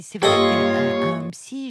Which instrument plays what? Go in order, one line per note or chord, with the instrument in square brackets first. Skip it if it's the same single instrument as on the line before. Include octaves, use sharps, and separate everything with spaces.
[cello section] G2 A#3 F4 [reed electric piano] G4 [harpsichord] A4 D#5 [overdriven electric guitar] C#5